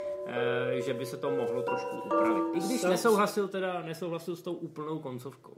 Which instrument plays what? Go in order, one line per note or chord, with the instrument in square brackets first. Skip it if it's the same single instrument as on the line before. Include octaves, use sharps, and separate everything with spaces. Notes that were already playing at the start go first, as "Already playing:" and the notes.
Already playing: [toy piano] F#4 D5
A#4 C#5
F#4
A#4 C#5
C#4 B4 B5
E4 B4 D5 D6
C#4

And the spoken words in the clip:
e, že by se to mohlo trošku upravit. I když Sám... nesouhlasil teda, nesouhlasil s tou úplnou koncovkou.